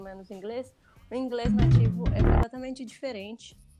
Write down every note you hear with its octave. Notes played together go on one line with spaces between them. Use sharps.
G#3
C3 E4
A#2 E3
F3
C2 G#2
D1 F4